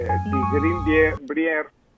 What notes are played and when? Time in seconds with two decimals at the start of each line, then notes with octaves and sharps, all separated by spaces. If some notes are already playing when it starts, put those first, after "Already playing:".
Already playing: F2
0.09 F#2 G#5
0.26 G#3
0.33 D#6
0.43 F#2 C#6
0.60 F#2
0.77 A#1